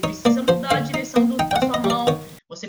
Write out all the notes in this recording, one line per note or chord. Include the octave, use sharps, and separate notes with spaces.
D#4 C#5
A#3 D5
F3 C5
D3 F5
D#4
A#3
D#4 G5
G5
F#5
C4
D#5
G3
D5
D#3 C#5